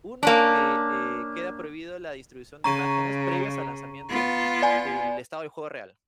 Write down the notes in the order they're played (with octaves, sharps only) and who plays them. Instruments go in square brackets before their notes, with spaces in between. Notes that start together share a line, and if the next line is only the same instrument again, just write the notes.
[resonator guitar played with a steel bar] A#3 C#4 D4
[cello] C#3 [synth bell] A#5 C#6 D#7
[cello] B3 F4
[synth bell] D5 G#5